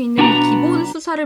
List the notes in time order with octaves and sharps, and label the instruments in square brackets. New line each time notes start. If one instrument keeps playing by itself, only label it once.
[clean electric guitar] B1 B3 D4 F#4 G#5 A#5